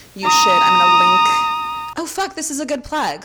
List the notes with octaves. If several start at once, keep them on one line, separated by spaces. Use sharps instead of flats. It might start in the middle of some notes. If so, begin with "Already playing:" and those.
A#5 D#6